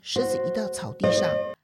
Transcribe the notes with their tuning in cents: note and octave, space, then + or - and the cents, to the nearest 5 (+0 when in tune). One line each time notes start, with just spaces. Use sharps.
F#4 +0 C5 +0
C5 +40 D#5 -45